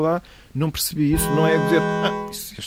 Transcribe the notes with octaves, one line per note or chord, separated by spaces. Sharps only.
E3 G#3 F#4 B4 G5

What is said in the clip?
lá, não percebi isso. Não é dizer, ah, se és